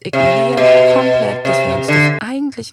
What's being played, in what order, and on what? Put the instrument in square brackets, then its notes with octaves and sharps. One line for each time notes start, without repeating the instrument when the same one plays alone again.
[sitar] C3
B2
C3
D3